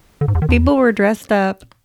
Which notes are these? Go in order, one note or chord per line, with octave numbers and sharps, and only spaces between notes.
D3
G#2
E2
D#3
E2